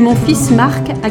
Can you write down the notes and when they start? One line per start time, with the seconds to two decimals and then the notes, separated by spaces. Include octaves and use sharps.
0.13 C3
0.22 A3
0.31 C#4
0.41 C3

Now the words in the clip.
mon fils Marc a